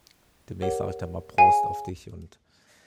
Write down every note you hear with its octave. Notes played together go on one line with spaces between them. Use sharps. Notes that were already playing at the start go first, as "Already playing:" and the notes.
G4 A#4 C#5 F#5
G#4 C#5 F5 G#5